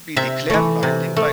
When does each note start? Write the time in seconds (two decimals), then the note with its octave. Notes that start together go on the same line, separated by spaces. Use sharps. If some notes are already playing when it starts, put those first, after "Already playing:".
0.16 C3 E5
0.50 E3 A3
0.83 C3
1.16 A3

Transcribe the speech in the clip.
be declared binding by